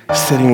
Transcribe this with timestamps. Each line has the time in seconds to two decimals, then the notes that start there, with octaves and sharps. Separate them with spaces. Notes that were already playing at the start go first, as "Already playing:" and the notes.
0.09 D#2 D5
0.25 D3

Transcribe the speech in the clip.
serem